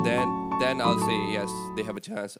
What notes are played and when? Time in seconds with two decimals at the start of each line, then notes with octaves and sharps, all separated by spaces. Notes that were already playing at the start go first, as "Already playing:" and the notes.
Already playing: A2 F#3 A3 C#4 A5 C#6
0.18 A5 C#6
0.51 A5 C#6
0.85 A2 F#3 A3 D#4 A4 B5 D#6
1.02 A5 C#6